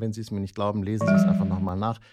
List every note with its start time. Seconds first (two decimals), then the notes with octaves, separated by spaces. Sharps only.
1.01 E3
1.08 G3
1.14 F3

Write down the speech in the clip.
Wenn Sie es mir nicht glauben, lesen Sie es einfach nochmal nach.